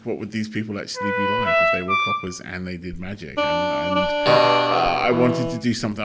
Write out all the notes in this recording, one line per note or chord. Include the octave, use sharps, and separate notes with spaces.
B4
E5
D6
D4
D4
G2 B2
E3